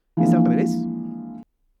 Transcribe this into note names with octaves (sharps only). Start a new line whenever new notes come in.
E3 F3 G#3 A#3 C4 D4